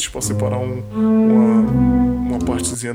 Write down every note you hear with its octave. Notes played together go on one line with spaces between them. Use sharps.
G#2
A3
C2 B3
F2